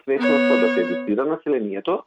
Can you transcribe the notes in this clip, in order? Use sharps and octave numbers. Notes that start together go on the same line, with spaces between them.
B3 C#5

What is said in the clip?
свесноста, да се едуцира населението.